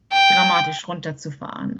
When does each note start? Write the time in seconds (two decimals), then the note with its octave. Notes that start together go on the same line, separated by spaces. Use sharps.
0.12 G5